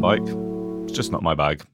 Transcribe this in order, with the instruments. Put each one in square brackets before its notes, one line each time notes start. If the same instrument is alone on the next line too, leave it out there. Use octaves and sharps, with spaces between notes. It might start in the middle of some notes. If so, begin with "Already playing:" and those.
Already playing: [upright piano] A2 F#3 A3